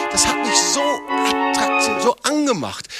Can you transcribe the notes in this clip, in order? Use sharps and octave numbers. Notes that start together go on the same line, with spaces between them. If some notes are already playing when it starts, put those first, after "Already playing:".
Already playing: D4 F4 G#4
A5
A#5
B5
C#4 F#4 A4 B5
A#5
D#6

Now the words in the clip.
Das hat mich so attraktiv, so angemacht.